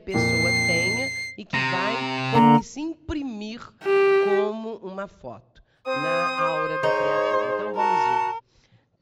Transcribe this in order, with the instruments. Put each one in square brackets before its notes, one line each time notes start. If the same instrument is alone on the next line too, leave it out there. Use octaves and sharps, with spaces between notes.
[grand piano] F2 A#2 [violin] C7
[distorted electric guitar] C3 [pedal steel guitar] A#5
[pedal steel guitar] D3 [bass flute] A#3 [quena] A#5
[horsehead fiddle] G4
[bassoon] C4 [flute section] C5 [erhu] D#6
[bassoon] G#2 [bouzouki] D#4 [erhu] C#5
[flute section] F#4 A5 [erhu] A#4